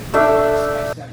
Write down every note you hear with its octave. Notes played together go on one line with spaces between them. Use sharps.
A3 D4 E5